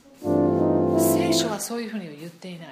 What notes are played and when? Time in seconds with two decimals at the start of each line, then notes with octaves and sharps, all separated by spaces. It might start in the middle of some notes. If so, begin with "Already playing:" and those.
0.25 G2 E3 A3 C4 D4 F4
0.58 D#4
0.92 E4
1.26 E4